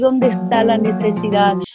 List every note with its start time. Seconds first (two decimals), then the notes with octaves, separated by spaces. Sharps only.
0.22 F3 F#3 A#3
0.53 A#2 G#3 C4
0.84 F3 F#3 A#3
1.00 F3 G#3
1.16 A#2 F3
1.32 F#3
1.48 F3